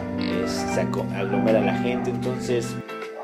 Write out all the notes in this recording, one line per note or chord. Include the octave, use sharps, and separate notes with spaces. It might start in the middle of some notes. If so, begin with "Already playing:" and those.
Already playing: G2 F#3 B3 D4 D5 A#5 B5
G2 F#3 B3 D4
D5
E5
G5
G5
B2 G3 A#3 A#5
B2 G3 A#3 G5
G5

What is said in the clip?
se aglomera la gente, entonces